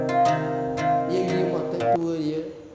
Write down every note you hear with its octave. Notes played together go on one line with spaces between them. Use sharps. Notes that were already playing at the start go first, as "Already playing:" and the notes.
Already playing: C3 D#3
F4
C3 D#3 D#4
C3 D#3 F4
C3 D#3
A#2